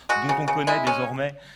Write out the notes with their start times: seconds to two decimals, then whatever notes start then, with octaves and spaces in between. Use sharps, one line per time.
0.09 G#3 F#4
0.29 C#3
0.48 C#3
0.67 G#3 E4
0.87 G#3 C#4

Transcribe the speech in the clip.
dont on connaît désormais,